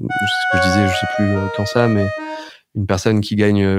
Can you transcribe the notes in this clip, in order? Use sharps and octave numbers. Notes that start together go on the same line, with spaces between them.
F#5
F#5
C#5
F#5
D#5
D#5
A#4
D#5
D#5
D#5
D#4